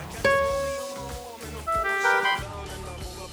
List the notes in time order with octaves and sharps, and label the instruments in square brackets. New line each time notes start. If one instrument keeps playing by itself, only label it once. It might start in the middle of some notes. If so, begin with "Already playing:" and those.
[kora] C#5
[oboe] E5
G4
[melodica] A#4 B4 G5
G5 B5 C6